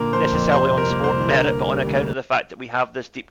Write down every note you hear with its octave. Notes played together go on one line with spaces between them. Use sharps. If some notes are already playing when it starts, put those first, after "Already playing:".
Already playing: A#2 D3 A#3 A#4
F3 C5
F2
C3 C5
C2
A#4
A#3
C5
C2
D3 A#4
A#3
G3
D2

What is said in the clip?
necessarily on sporting merit, but on account of the fact that we have this deep